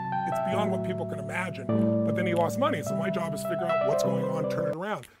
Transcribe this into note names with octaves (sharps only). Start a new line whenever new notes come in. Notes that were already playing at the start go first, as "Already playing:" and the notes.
Already playing: C3 F#3 A5
G5
E5
A2 F#3
A2 G3 D5
C3 G3 E5
E5
F#5
E5
D5
C5
C3 G3 B4
C5
D5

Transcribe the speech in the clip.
it's beyond what people can imagine. But then he lost money. So my job is figure out what's going on, turn it around.